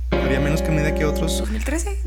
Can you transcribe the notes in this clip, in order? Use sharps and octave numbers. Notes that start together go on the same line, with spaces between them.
F3 G3 C#4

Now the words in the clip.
Había menos comida que otros 2013,